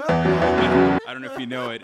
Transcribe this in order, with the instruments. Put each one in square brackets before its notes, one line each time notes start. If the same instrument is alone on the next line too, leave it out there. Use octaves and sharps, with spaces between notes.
[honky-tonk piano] E2 E3
F#2 F#3
E2 E3
B1 B2
C#3